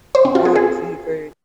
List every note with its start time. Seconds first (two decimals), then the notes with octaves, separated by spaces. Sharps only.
0.15 C5
0.25 C4
0.35 F4
0.45 G#4
0.56 G#4